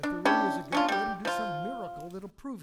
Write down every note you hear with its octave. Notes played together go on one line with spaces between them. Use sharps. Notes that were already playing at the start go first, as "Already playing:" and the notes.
D4
C#4 D4 E4 G4
C#4 D4 F4
G3 G4
F3 F4